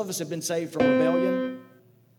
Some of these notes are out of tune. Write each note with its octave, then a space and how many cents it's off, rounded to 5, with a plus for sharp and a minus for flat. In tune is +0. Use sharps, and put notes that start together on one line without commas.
C4 -25